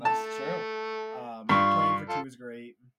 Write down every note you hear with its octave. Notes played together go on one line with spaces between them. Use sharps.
A3 A5
G2 F4 C#6
F4 A4